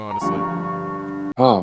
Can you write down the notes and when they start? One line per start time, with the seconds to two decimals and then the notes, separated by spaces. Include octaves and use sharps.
0.11 A#5
0.21 G2 D3 F3 C#6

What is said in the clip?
honestly. Oh